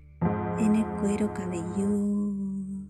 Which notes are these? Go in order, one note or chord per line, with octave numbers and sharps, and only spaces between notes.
F2 G#2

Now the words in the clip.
en el cuero cabelludo.